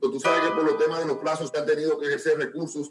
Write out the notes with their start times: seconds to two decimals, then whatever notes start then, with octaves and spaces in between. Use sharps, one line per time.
0.24 G4 B4 D#5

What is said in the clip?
Tú sabes que por los temas de los plazos se han tenido que ejercer recursos